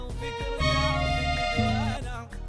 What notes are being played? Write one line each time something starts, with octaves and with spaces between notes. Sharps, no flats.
A#4
D2 C3 D#5 C#6
D#5 F5
E2 A2 A3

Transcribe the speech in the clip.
وفيك رجع وفيك دوانا.